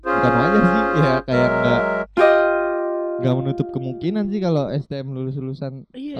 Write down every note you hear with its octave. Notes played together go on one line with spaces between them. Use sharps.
C#4 F4 G#4 C5
F#3 G#3 A#4 E5
F4 G4 D#5